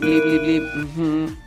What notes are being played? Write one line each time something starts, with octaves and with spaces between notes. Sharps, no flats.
A#3 E4 F#6 D7 D#7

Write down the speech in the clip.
bli, bli, bli.